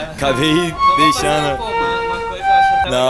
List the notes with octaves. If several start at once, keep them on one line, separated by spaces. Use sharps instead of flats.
F4
C#6
G4
A#4
G5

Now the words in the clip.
Acabei não deixando. Fazer, pô, uma, coisa, eu acho até não, legal.